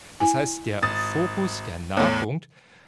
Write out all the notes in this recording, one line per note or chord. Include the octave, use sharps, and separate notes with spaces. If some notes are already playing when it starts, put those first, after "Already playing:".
E4 G#5
G#1 D#6 A6
E2 A2 C#5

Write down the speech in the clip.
Das heißt, der Fokus, der Nahpunkt,